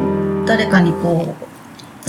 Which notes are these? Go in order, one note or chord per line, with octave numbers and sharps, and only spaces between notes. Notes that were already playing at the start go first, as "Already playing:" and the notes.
Already playing: F2 D#3 G3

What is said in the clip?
誰かにこ